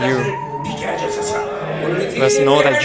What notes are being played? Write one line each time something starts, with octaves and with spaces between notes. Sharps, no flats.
C#3
D3
C#3
D3
G#4
D#3
G#4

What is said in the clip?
you. Let's know that